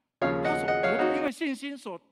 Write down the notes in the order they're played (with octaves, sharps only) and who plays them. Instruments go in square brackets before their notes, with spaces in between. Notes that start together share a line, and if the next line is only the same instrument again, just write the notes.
[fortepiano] D#2 C#3 F3 C#5 F5
D#5 F#5
D#5 F#5
C#5 F5
D#4 F#4